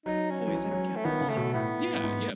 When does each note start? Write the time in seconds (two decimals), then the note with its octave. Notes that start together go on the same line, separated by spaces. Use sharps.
0.06 F#3 D#4
0.30 C#4
0.47 E3
0.55 F#3
0.64 G#3
0.71 F#3
0.96 A3
1.05 D#3 B3
1.21 C#3
1.29 A3
1.37 B2
1.53 A2 B3
1.93 A2
2.04 G#2